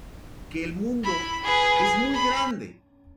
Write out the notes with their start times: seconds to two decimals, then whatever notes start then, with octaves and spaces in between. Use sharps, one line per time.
1.03 E4 B5
1.42 G#4 B4
1.82 G#4
2.14 B5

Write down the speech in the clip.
que el mundo es muy grande,